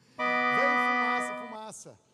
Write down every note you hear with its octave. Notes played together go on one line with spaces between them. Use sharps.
B3 D#5 B5 D6